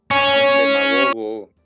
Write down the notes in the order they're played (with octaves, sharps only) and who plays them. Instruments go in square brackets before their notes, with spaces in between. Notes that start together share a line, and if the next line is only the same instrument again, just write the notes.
[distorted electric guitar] C#4